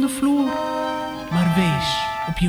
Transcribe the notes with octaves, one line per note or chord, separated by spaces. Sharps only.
C4 D#4 C5 G6
E5 A5 D6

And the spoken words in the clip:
de vloer. Maar wees op je